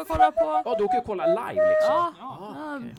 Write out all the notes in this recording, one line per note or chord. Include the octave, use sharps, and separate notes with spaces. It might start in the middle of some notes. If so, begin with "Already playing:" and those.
F#5
E5
F#5
E5
F#5
E5
D#5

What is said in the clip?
och kolla på. Ja, du åker och kollar live liksom? Ja, Ah, ja okej.